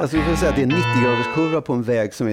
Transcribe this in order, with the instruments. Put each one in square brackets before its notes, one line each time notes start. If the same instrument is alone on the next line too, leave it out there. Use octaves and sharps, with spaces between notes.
[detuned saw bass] B1 [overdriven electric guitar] G2 [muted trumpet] C#4
[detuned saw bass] A#2 [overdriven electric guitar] A4 [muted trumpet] B4